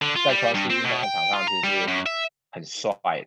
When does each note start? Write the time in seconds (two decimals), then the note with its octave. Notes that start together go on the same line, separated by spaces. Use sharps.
0.02 D3
0.16 F4
0.29 G3
0.54 G2
0.70 C4
0.84 B2
1.03 G5
1.33 F4
1.48 A#5
1.64 G3
1.88 F#2
2.06 E5